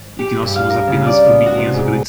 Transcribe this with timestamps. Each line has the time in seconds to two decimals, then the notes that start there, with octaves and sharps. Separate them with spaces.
0.19 G4
0.42 G2
0.56 F5
0.70 A#4
0.87 C#3
1.06 D5
1.26 B3
1.46 F#4
1.57 C3
1.74 G#2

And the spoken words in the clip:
e que nós somos apenas formiguinhas do grande